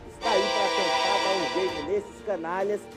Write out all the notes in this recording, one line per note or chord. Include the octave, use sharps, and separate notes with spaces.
E4 B4 C5 G5 A#5 D6